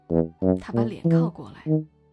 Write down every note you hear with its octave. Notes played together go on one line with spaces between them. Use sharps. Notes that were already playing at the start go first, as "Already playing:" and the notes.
E2
F#2
A#2
E3
D#3